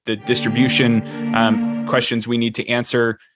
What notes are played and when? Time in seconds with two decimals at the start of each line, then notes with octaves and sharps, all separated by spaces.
0.20 D3 A#3 G4
1.08 D3 A#3 D4 A#4